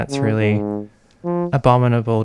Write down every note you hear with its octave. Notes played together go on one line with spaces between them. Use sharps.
C#3
G#2
F3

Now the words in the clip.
it's really abominable